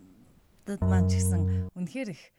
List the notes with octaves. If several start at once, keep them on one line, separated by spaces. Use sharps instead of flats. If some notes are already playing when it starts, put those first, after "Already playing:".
F#2